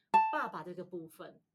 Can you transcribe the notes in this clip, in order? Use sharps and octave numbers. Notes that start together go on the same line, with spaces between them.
A5